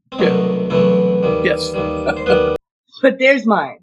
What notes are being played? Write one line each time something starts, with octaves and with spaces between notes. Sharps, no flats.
C4
C2 B2 D#3 F#3 A3 D#4
C2 B2 E3 F#3 A3 E4
D#2 D#3 G3
D#2 D#3 G3
C5
D#2 D#3 G3 B3 B4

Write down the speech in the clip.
Yeah. Yes. but there's mine.